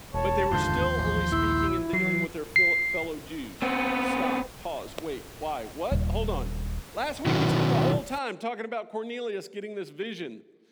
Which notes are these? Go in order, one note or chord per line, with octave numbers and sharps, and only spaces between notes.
E1 C#5 A5
F1 D#2 G#2 D3 F3 C6 G6
A1
A#1 E4 E6
E3 F#3 C7
C7
B3 C4
D#1
B2 D#3 F#3 C#4 E4 F#4